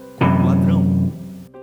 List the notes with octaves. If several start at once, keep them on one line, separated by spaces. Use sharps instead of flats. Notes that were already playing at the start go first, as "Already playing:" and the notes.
F#2 C3 E3